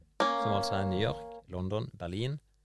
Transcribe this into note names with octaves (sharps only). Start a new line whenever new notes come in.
A#3 C#4